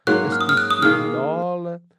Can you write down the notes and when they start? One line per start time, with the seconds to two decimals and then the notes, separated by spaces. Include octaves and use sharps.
0.07 G#2 F#3 A#3 C#4 F#6
0.32 F6
0.41 D#6
0.49 F6
0.57 F#6
0.71 D#6
0.82 D#3 A#3 D#4 G#4 F6